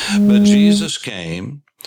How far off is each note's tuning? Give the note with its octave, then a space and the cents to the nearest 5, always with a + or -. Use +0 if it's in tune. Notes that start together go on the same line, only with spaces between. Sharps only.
G#3 -20